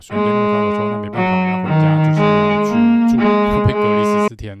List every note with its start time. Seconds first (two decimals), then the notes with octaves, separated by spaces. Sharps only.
0.11 G#3
1.14 F#3
1.66 D#3
2.17 G#3
2.68 A#3
3.19 G#3
3.71 G#3